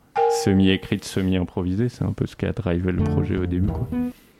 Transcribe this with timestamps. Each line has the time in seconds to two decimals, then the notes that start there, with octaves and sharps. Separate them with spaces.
0.16 A#4 G5 G#5
2.99 F2 D3 A3
3.37 F2
3.64 A1 D#2
3.92 B3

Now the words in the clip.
semi-écrites, semi-improvisées. C'est un peu ce qui a drivé le projet au début, quoi.